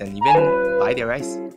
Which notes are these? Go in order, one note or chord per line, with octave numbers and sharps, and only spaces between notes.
A#5
G#5
B4